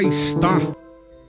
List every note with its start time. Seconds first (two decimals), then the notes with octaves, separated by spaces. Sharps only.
0.04 D3
0.36 E3
0.45 D#3
0.54 D3